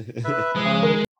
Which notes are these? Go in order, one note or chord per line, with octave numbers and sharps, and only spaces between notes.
B4 E5
F3 G#3 D#6
D#3 A#4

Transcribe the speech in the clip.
ähm,